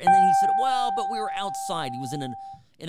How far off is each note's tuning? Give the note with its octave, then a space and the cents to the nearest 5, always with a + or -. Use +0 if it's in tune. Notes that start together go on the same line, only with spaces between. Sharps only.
G5 +0